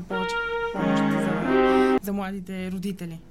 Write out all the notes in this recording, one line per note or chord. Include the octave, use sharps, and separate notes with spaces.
A#4
D#3 G#3 C#4
C4 D#4 F#4 G4